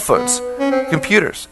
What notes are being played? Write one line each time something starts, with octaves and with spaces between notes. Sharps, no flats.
B3
C#4
C4